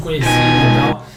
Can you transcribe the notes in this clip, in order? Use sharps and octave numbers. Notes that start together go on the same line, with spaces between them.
B2 F3 D#4 G#5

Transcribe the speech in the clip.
conhecido e Aham. tal.